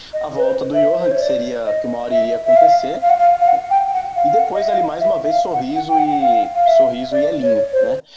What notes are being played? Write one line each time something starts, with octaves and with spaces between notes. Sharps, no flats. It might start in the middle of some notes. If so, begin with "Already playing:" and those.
D#5
B4
C5
E5
C5
C#5
D5
D#5
E5
E5
F5
F5
F#5
F5
F5
F#5
G5
F#5
F5
F5
F#5
D#5
E5
F5
E5
E5
F5
F#5
F#5
G5
F#5
F#5
F5
F5
E5
D5
C#5
C5